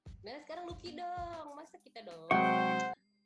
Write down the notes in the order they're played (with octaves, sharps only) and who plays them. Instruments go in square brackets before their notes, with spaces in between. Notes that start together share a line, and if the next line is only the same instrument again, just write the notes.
[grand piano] C3 F#3 G#3 [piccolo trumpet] C5 [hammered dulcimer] F#5 [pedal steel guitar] G5 C#6